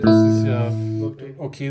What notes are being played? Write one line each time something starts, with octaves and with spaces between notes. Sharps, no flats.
A2 E4